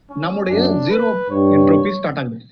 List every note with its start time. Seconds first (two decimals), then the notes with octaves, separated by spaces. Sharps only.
0.10 C#4
0.50 F#2 D4
0.90 B4
1.30 G2 C#5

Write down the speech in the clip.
நம்முடைய ஜீரோ என்ட்ரோபி ஸ்டார்ட் ஆகுது.